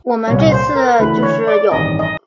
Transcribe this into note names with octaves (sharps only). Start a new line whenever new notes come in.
C2 A#2 G3 C#5
C5
A#4
D2 C#3 E3 A3 D4 B4
C#5
D5
A1 G2 D#3 G3 C4 D#5
D#5